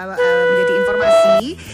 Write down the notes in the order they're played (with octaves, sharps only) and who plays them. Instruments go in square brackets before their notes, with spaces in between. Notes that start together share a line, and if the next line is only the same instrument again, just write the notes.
[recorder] B4
[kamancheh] E5